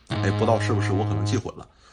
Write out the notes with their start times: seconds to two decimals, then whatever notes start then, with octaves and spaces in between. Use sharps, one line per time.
0.11 C2 G#2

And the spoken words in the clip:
哎，不知道是不是我可能记混了。